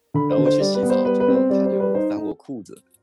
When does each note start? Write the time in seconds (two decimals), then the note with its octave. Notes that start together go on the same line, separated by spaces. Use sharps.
0.14 D3 B5
0.30 C5
0.38 D3
0.45 C5
0.60 G3 D5
0.75 B4
0.83 B3
0.90 C5
1.05 G3 B4
1.20 B4
1.28 C4
1.35 C5
1.50 G3 D5
1.65 C5
1.72 G3
1.80 B4
1.95 D#4 C5
2.17 D#4